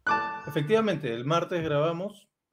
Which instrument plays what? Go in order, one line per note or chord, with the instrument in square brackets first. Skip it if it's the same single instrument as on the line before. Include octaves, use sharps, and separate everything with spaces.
[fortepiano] A5 D6 F#6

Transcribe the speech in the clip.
Efectivamente, el martes grabamos,